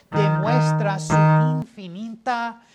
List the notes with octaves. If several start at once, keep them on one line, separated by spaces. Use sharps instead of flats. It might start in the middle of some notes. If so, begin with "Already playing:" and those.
D#3
D#3
D#3